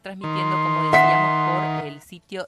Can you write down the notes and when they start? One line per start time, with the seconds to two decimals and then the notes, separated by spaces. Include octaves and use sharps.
0.24 D#3 C6
0.93 E5 F#5 B6